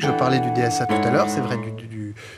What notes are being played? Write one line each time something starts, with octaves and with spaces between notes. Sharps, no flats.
E3 D4 A4 F#5 G5
G#2 E4 A4 C#5